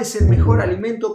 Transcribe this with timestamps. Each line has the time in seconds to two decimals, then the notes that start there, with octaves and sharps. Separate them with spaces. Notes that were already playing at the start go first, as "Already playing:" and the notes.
0.20 E2
0.29 A#2
0.37 E2
0.45 G#2